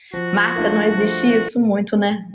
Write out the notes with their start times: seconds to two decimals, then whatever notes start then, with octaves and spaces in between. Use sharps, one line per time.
0.13 F3 F#4
0.56 A3 D4 F4 A#4
0.97 F3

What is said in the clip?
Márcia, não existe isso muito, né?